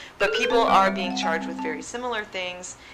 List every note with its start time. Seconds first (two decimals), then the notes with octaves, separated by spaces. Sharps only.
0.21 G#4
0.27 A4
0.35 A#4
0.43 B4
0.50 C4 C5
0.68 G3
0.86 G3 E5
0.99 F5
1.04 C4
1.10 F#5
1.22 G3 G#5
1.41 C4
1.58 C4 A5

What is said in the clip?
but people are being charged with very similar things.